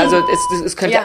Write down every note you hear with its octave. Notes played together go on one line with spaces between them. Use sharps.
B5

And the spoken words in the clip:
also es, es, könnte Ja.